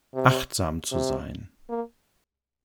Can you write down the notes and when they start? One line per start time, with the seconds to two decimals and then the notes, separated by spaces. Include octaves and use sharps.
0.14 C3
0.92 C3
1.70 A#3